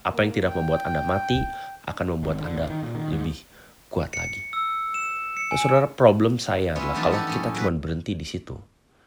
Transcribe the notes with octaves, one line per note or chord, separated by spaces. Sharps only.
A#3
G5
G#1
D3
A1
D#3
A#2
D#3
G#2
C#7
E6
E7
C#7
G#5
B3 C#4 E4 F4
E3 F3 A3 D4 D#4 F4
D#4 G4 A4 A#4 F#5
A2 F3 C#4
F#3 D#4 B4